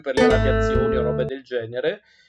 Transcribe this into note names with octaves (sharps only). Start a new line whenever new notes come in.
D#3 A#3 B3 A4
G#1 A3
A#2
D2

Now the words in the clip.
per le radiazioni o robe del genere